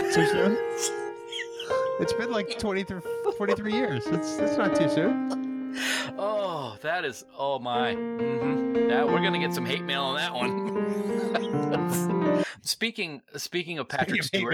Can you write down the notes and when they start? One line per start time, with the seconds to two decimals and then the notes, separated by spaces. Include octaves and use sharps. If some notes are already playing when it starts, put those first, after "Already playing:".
Already playing: F4 G4
0.15 G#4
0.36 A#4
1.70 C5
2.05 A#4
3.05 A#4
3.72 G#4
4.06 D#4
4.38 D4
4.64 D#4
4.72 D4
5.06 C4
7.74 A#3
7.95 A#3
8.19 A#3
8.41 C4
8.75 A#3
9.08 F3
10.41 G3
10.75 G#3
11.09 A#3
11.53 D3
11.76 F3
11.92 F3
12.09 G3
12.21 D#4
12.25 D4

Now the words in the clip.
Too soon? it's been like 23, 23 years. It's it's not too soon. Oh, that is. Oh my. Mm-hmm. That we're gonna get some hate mail on that one. speaking speaking of Patrick Stewart.